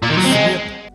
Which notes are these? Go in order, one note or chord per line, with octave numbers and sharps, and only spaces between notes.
A#2
D#3
F#3
C4
G#3